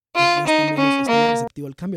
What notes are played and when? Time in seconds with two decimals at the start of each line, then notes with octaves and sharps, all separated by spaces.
0.16 F4
0.47 D#4
0.78 C#4
1.08 A#3